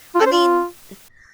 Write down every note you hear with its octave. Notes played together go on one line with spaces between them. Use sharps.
F4
A4
C5
F4